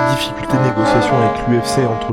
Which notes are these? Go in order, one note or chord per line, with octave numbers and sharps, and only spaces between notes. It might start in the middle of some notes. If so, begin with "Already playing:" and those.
Already playing: D4 E4
G#2
G#2 C4 D4
G#2 C#4
C4
B3
C#3 G#3 A#3
C#3
F#2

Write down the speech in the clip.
difficultés de négociation avec l'UFC, entre